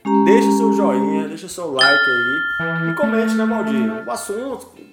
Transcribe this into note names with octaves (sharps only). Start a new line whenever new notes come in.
G#3 C#4 G4 A#5
F6 A6 G7
E3
A3